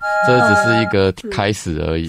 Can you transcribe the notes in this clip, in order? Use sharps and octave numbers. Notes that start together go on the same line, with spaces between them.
D#5 G#5 F6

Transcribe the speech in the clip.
这只是一个开始而已。